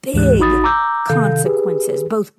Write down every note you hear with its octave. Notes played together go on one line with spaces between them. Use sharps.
D2 G#2 E3 G#3 G4 F#6
A1 D#4 F#4 B5 D#6 A6
A#5 D6 E6 G6
C3 D#3 A4 F5 G6
G4 G#4 B4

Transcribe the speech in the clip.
big consequences, both